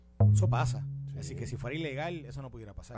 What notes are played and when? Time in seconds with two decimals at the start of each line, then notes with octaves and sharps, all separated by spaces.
0.20 G#2
0.48 B2
0.73 C#3